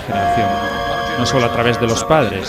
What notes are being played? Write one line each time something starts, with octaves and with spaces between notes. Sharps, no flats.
A#3 C#5 F5 C6 D6 G6 G#6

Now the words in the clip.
generación. no solo a través de los padres,